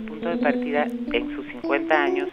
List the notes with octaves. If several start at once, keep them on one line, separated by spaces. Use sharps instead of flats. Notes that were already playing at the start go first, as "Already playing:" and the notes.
Already playing: A3
A#3
B3
C4
B3
B3
A#3
D4
E4
F4
F#4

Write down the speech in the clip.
punto de partida en sus 50 años